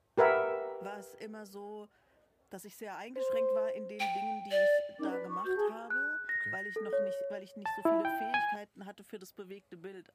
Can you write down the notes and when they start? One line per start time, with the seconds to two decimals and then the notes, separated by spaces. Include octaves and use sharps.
0.18 G4 A#4 B4 E5 F#5
3.16 C5
4.00 G5
4.51 D5
4.99 C#4 D#4 A#4 D6
5.11 B4 D5
5.27 C#6 D6
5.44 F#4 G6
5.56 G#4 A5
5.90 F#6
6.29 A#6
6.76 A4
6.93 C#5
7.66 A5
7.85 E4
8.05 G5
8.34 G#5